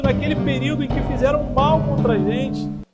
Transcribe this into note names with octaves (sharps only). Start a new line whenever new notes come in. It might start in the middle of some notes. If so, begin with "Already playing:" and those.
B1 G2 G3
C3 F#3 G#3 A#3
F#1 B1 G#2 B2
G#1 C#3 F#3
D3 G#3 A3